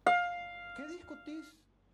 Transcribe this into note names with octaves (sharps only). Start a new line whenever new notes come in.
F5